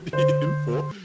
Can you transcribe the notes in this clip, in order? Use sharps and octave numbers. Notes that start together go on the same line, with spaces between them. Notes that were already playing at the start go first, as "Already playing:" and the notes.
D3 C5